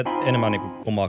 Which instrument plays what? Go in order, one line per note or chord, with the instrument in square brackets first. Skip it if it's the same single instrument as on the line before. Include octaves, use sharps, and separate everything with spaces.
[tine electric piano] C4 D#4 F4 G#5 B5 C6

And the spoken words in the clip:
että enemmän niin omaa